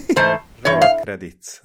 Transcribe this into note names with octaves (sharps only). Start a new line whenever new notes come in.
G#2 E3 A3 C5
G2 E3 C#5
F5